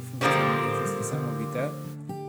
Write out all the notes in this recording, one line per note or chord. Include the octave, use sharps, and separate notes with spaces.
D3 F3 G3 A#3 C4 C#4